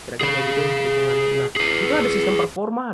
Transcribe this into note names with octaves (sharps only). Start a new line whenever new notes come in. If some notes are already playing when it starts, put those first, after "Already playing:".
G#4 F5
G#4 B4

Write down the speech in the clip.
kira-kira kayak gitulah perhitungannya. Nah itu ada sistem performa